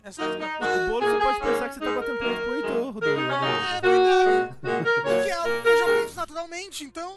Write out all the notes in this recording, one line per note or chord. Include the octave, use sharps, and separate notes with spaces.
F#2 D#3 A#3 D#4
D#4
G#2 D#3 G#3 F#4
A#2 A#3 G#4
G#4
G#2 D#3 A#3 C#4
G#2 G#3 D#4
A#4
F#2 D#3 A#3
F#2 D#3 G#3
G#2 G#3 A#4
D#4
C#4
D#2 C#3 F#3 D#4
A#2 A#3 F#4
A#2 G#3
A#2 G#3 F#4
A#4
A#2 F#3 A#3 C#5
A#2 A#3 A#4
A#4
D#2 D#3 G#3 A#4